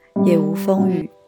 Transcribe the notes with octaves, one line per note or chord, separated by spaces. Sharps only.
G3
F#3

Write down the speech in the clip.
也无风雨